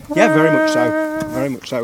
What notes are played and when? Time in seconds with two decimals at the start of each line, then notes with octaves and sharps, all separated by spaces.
0.09 D4
0.15 D#4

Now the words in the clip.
Yeah, very much so. Very much so.